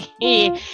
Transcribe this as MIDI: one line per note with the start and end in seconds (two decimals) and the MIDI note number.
0.23 0.55 65